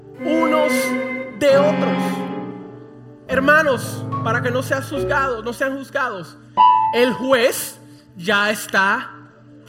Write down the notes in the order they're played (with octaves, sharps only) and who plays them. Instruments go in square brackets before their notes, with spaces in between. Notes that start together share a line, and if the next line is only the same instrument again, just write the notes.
[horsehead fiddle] B3 C5
[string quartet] C#3 F#3 G3 C4 G#4
[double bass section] D2 [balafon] F#3 A4
[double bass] A2 [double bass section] C3 D#3
[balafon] C#6
[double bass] B1 [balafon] F#4 C#5
[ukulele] A5 B5